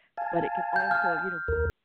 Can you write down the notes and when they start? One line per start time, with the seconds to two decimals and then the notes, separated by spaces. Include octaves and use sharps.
0.18 F5 G#5 A5
0.76 G6
0.91 F6
1.48 D#2 A#4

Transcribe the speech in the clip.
but it can also, you know,